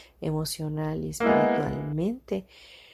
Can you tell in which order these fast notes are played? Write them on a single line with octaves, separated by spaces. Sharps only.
A#3 E4 G#3 B3